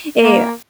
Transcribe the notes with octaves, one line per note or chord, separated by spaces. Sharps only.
A#3